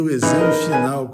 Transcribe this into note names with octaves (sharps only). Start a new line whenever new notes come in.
E3 D#4
A#4 D#5
B4 G#5